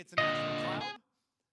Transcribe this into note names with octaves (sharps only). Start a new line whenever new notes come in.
A#2 D3 D#5
G#4